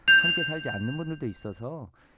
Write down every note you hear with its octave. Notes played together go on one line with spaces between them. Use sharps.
G6 F7